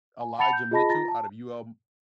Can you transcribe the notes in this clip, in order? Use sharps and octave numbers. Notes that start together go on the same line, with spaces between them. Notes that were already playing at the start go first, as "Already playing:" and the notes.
G#5
F#5 A5 B5 A6 C#7 F7
G6
F4 G#4 D#5 A5 B5 A#6
F4 A#5 A6 A#6
A5